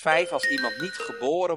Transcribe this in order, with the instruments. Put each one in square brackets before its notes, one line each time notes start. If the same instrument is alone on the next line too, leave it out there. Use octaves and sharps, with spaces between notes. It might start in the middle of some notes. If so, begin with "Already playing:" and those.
[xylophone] C5
A#6
G6
F#6
A#4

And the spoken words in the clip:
5, als iemand niet geboren